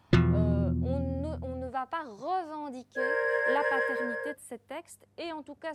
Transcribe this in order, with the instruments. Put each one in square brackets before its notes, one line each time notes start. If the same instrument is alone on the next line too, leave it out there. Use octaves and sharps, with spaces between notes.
[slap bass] E2 B2 F3
[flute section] A#4 C5 D5 G#6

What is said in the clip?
Euh, on, ne, va pas revendiquer la paternité de ces textes et en tout cas